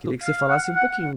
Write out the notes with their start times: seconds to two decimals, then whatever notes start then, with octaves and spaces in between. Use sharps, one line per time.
0.23 F5
0.49 F#5
0.76 F#5